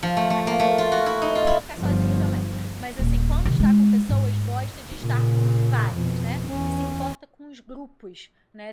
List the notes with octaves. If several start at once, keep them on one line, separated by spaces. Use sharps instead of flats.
F3
A3
A3
A#3
A3
F4
F#4
E4
D#4
F4
E4
G1 F3
D#1
C3 D#3
G#3 F4
G#2
A#2 C#3
F2 B2
E2 C#4